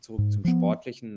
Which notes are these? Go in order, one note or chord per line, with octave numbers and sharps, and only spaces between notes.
G#2
F3 B3